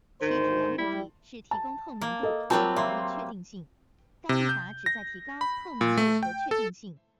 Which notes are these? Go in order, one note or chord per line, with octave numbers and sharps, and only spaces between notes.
D2 G#2 D#3 C5
G3 E4
A5
A#3
A4 D#5
F#3 G3 C4 F4 A#4 A5
A#3 E5 C6
C3
G6
A#6
B5
A#2
A3
G5
A4